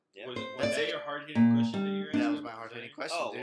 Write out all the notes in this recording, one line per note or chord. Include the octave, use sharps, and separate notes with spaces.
C5
D5
A#2
G3
D4